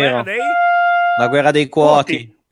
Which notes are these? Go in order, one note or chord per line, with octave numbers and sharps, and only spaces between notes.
F5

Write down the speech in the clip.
guerra dei... La guerra dei quoti.